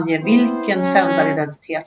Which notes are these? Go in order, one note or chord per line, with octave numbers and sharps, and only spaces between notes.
B3 C4 E4 C5
F#3 C#4